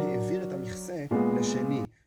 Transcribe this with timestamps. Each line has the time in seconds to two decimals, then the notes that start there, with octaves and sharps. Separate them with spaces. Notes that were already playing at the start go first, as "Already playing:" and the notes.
Already playing: F#3 D4 F#4 A#4
1.11 A#2 G#3 B3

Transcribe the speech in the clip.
העביר את המכסה לשני.